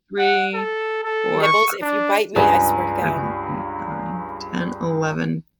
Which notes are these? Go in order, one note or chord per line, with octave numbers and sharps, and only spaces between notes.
F#5
A4
A4
C#6
D4
C#2 G2 G#4 B4 D5 G#5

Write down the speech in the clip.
three, four, Nibbles, five, if you bite me, I swear to God, seven, eight, nine, 10, 11.